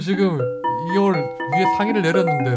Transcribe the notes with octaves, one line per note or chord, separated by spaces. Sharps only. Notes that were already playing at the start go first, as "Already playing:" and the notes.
D4
B4
E4
E4
B4 G5
E4
F#5
E4
C#4
B4
F#5
C#4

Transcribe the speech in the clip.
지금 이걸 위에 상의를 내렸는데